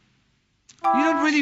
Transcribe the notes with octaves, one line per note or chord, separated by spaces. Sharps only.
E4 G5 D6